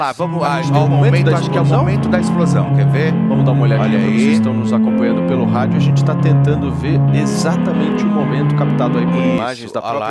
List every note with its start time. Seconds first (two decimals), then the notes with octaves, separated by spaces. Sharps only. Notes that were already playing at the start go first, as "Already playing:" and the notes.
0.20 E3
0.42 E3
0.64 C#3
0.86 C#3
1.08 G3
1.30 E3
1.53 C#3
1.75 E2
1.97 A3
2.19 F3
2.41 C#3
2.64 C#3
2.86 F3
3.08 A3
3.31 C#3
3.53 C#3
3.74 A3
3.97 A3
4.19 A2
4.41 A3
4.64 A3
4.86 C4
5.08 F3
5.29 A2
5.52 F3
5.74 C#3
5.96 F3
6.19 C#3
6.41 E2
6.63 E2
6.85 C#3
7.07 G#3
7.29 F3
7.51 B3
7.74 G#3
7.96 G#3
8.19 D3
8.41 D3
8.63 B3
8.85 F3
9.08 C4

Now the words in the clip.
lá, vamos. A Ah, um o momento, da acho que é o explosão? momento da explosão. Quer ver? Vamos dar uma olhadinha Olha para vocês que estão nos acompanhando pelo rádio. A gente está tentando ver exatamente o momento captado aí por Isso, imagens da própria